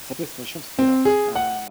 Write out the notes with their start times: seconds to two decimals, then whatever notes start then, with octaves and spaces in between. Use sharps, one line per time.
0.79 C4
1.05 G#4
1.35 F#5